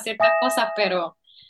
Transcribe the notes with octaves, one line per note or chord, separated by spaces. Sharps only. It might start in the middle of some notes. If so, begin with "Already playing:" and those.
E5 G#5 D#6 A#6 E7